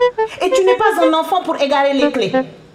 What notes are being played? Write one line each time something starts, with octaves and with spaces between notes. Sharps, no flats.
B4
A4
C5
B4
A4
C5
D4
C4